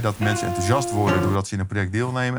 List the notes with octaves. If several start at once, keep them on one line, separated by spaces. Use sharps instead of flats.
F4 F#4
F4
D3 F3 C#4